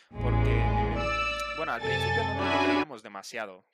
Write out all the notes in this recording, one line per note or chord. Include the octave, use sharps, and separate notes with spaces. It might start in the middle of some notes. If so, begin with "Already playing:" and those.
A1 E2 G#3
D5 E6
F#2 C3 A4 G#5 A6
C#4 D4 F#4 E5 G#5 B5